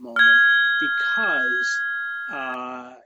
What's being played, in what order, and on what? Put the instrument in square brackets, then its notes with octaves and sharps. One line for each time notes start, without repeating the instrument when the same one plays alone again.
[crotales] F6 G#6